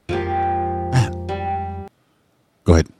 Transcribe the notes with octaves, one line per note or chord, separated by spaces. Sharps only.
F2 F3 G#3 A#3 G4
G3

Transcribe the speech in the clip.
Man. Go ahead.